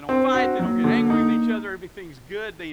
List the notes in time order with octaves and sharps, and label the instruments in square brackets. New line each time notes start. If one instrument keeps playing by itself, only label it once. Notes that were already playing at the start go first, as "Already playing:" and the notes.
[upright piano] C4 [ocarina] D4
[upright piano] F#4
[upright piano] F#3 [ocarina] A#3
[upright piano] D3
D#4